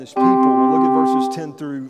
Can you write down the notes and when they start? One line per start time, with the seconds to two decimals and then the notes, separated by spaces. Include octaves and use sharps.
0.17 C4 G4 C6